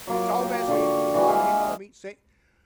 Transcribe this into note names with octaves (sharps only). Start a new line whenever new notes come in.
F#3 A#3 F4
A#3 G4
D3 F4 C#5
E3 G3 F#4 G#4
G#3 G#4 E5 F5